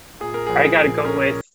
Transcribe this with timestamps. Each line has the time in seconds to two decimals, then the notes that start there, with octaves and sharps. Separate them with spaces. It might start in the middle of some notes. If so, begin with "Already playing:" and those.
0.20 A#2 G#4
0.34 A#4
0.46 A#1 G#4
0.77 A#1
1.05 C#4 A#4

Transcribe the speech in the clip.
I got to go with